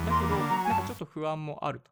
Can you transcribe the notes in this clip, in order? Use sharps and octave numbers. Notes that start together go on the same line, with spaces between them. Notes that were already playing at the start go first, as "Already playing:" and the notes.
Already playing: E2
A#3 C6
D3 B5
F#3 A#5
G#5
F#2 A5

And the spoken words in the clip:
だけど、なんかちょっと不安もあると。